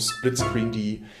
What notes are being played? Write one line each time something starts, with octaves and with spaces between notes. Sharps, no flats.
E6 A6
C2 G#2 E4 F4 C#6 F6